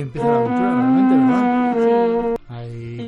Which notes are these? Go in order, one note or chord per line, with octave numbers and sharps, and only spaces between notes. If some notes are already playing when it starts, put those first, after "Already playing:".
A#3
B3
C4
B3
A#3